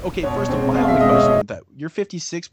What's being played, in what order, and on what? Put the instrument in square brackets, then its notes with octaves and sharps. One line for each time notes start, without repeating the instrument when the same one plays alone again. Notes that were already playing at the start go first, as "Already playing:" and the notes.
[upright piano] B2 C#5
G#3 C4
B2 F5
E5
G#3 C4 D#5
C#5